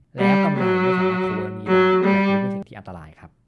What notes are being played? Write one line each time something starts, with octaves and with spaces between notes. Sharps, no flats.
G3
F#3
F#3
G3